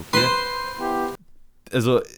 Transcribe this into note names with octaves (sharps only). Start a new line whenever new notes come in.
B4 C5 C6
B3 E4 G4